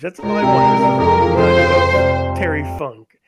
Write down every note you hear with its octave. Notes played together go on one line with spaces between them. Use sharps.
C#2 A#4
C3 G3
C#2
C3 G3
F2 A#4
C#3 F3
F2 C5
C#3 F3
F2
C3 G3